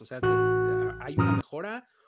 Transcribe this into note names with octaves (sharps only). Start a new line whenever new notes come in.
A1 F#4 F#6
A1 F#2 A#5 D#6 F6